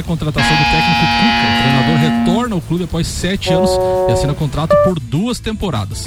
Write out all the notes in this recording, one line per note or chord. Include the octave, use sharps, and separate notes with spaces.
A#3 G#5
F#3
D5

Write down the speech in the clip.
a contratação do técnico Cuca. O treinador retorna ao clube após sete anos e assina contrato por duas temporadas.